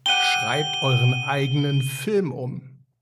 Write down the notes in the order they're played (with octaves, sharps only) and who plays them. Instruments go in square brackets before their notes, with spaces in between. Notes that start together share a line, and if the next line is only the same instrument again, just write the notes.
[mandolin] G4 F#5 [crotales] D#7 G7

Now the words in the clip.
schreibt euren eigenen Film um.